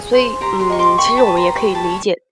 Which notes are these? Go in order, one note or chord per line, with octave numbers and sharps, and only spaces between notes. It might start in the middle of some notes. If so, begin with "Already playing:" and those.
Already playing: G#4
C5
G4 A#5 C6
A#5 C6
D#5 C#6
C6 D6
G4 B5 C#6
A5 B5
B4
A#5 C6
G4 B5 C#6
A5 B5
C#5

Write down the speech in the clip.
所以嗯，其实我们也可以理解。